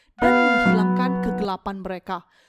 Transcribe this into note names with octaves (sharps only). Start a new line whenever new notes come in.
B3 F5
F#3